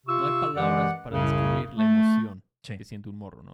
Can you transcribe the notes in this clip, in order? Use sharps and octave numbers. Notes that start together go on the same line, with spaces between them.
C3 F4 C#6 E6
F#2 E3 G#3 G4 D5 F#5
C2 F#2 A2 C#3
A3